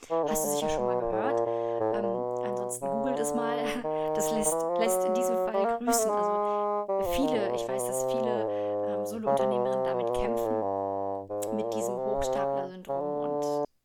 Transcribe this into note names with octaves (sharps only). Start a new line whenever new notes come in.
E3
D3
D#3
D3
D#3
B2
A#2
A2
A2
A#2
A#2
A2
A#2
A#2
B2
C#3
D3
D#3
D#3
E3
F3
F#3
G3
A#3
A#3
A3
G#3
G3
F3
D#3
A2
A#2
B2
A#2
C3
B2
C3
B2
A2
G#2
C#3
C3
B2
C3
B2
A#2
B2
A#2
A2
G2
G#2
A2
A#2
A2
A#2
B2
C3
C#3
C3
C#3
C#3
D3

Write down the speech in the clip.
Hast du sicher schon mal gehört. Ähm, ansonsten googelt es mal. Das lässt, lässt in diesem Fall grüßen. Also viele, ich weiß, dass viele ähm, Solo-Unternehmerinnen damit kämpfen, mit diesem Hochstapler-Syndrom. Und